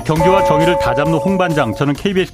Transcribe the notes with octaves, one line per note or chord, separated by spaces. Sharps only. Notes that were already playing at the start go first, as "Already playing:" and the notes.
C#5 A5